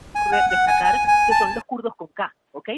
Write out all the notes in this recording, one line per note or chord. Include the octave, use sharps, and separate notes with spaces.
G#5
F#5
F#5
G#5
G#5
G#5
A5